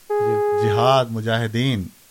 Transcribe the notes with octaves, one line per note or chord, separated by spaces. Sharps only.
G#4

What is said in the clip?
جی۔ جہاد مجاہدین